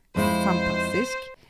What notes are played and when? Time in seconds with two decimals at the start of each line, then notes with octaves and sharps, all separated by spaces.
0.16 F2 G#3 E4 C5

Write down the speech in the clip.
fantastisk,